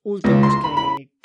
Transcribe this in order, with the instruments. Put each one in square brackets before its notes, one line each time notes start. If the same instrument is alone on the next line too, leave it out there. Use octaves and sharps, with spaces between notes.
[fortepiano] C#2
C6
B5
B5